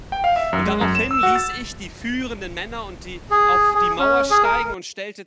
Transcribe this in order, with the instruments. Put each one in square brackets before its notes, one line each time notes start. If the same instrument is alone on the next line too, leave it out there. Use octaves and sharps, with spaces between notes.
[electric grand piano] G5
F5
E5
F#2
G#3
F#2
E7
E6
F#4
A6
[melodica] G#4
G#4
C#4
G#4
A#4